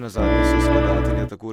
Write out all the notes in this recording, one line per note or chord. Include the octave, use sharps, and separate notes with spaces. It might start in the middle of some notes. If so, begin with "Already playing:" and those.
B1 D4 E4